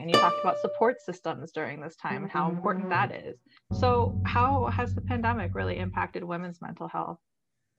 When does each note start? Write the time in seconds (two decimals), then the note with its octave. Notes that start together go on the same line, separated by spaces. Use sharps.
0.14 D5
2.10 G3
2.34 F3
2.64 F#3
2.95 B2
3.71 G1 F#2 A2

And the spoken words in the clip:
And you talked about support systems during this time and how important that is. So how has the pandemic really impacted women's mental health?